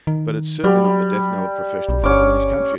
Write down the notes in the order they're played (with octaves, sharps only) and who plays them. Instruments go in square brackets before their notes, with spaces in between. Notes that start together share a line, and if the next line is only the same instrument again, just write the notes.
[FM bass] D#3
[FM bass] F#3 [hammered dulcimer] G3
[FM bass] B1
[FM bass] G1 [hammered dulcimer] C#4 D6